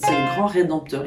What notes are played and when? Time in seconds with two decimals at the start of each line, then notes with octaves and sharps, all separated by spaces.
0.03 G#4
0.07 C5
0.12 F4